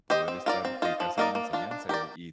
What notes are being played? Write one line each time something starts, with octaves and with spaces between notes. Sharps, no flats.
G4 C5 D#5
C4
F4 A#4 D5
C4
F4 C5 D#5
F3
A#3 D#4 A#4 D5
A#3
D4 F4
D4
G4 A#4 D5